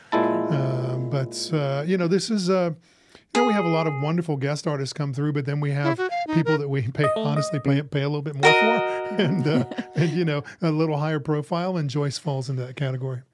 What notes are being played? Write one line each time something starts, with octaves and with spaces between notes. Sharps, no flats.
A#2 G#3 E4 A5
G#4
E4
F#4
F5
D#4
A#4
D#5
A3
D#5
C#3
F#4 A#4 D#5